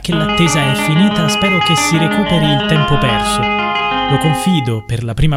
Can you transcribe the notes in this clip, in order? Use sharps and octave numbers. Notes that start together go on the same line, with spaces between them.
G#3
G#4
D4
G#3
D4
G#3
G#3
G#4
G#4
G#4
D4
G#3
D4
G#3
G#3
G#3
F4
G#3
G#4
G#3
G#4
F4
G#4
C4
C4
G#4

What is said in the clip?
che l'attesa è finita, spero che si recuperi il tempo perso. Lo confido, per la prima